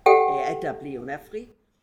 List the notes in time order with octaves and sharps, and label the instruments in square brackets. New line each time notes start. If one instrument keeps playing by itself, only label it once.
[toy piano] G4 A4 F#5 G5